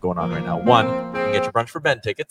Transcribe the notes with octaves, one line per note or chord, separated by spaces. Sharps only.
F3 A#3
F5
C4
A#3
C4 G#4